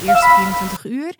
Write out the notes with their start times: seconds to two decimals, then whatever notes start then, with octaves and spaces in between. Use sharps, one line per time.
0.07 F5
0.15 E6
0.22 B5